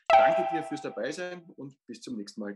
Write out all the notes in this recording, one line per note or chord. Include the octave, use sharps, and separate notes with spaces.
E5 G5